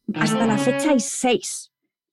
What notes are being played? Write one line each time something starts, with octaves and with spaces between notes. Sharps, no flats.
D#3
A3
C4
C#3
C#4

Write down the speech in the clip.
hasta la fecha hay seis